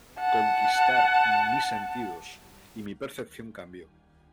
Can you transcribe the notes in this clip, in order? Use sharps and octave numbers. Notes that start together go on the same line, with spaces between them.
F#5 A5